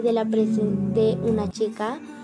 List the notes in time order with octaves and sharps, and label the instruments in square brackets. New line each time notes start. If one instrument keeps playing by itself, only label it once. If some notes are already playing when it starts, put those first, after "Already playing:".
[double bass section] F2 C#3 F#3 [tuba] A3
[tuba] G3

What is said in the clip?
de la de una chica,